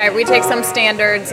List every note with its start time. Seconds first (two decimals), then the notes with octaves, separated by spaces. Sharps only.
0.23 A#4
0.28 F#4
0.32 D#5